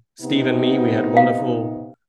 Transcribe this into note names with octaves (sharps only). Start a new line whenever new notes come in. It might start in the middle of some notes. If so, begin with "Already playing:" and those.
C3 B3 D#4
F5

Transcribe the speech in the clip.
Steve and me, we had a wonderful